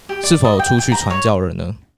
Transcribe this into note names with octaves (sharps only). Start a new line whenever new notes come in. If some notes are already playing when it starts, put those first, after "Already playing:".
G4
D5
D#5
G5
G5
A#5
C#5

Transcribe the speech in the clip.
是否有出去传教人呢？